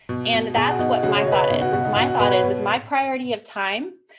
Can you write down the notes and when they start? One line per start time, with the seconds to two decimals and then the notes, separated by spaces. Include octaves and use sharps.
0.09 B2
0.34 B2
0.56 B2 G#4
0.71 F#4
0.79 B2 D#4
1.03 C#3 F#4
1.15 C#5
1.26 C#3 D#5
1.32 B4
1.39 C#5
1.50 B2 D#4
1.61 F#4
1.73 B2 F#4
1.85 D#4
1.96 B2 F#4
2.08 F#4
2.20 B2 B4
2.31 C#5
2.44 B2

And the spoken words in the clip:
And that's what my thought is. Is my thought is is my priority of time